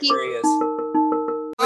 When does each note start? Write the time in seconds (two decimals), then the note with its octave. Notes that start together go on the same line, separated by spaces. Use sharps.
0.10 A#4 D6
0.28 A#4
0.44 D#4
0.61 A#4
0.79 A#4
0.95 D#4
1.12 A#4
1.28 A#4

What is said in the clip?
Miyuki. where he is. What